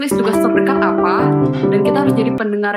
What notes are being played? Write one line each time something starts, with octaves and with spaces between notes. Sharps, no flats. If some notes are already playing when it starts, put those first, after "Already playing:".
G3
E4
G3
E4
G4
D3
C3
G3
D4
C3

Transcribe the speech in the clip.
least tugas terdekat apa dan kita harus jadi pendengar